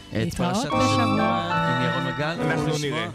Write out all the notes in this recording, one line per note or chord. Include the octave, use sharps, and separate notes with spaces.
G#1 C4 D#4 C#6 D6 E6
D5 G5 C#6
E3 D5 A5 E6 F#6 A#6
C#3 B3